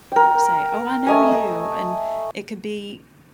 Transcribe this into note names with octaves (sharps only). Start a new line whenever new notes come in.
A#4 G5
A3 D#5 G#5